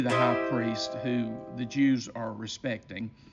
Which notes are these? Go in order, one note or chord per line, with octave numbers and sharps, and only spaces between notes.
E4 G4 C5 D#5